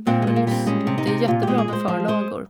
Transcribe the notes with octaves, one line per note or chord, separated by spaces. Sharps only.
A#2 C4
A#2 G#3
A#3
G3 C4
G#3 C#4
C3
D#4
C3
A#2 F4
G#3 G4
G#4
G#3 C5
F3 C5
G#3 C5